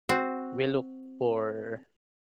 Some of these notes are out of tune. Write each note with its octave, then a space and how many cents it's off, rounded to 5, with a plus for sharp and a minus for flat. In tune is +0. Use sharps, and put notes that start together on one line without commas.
C4 +0 F#4 +0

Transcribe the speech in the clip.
we look for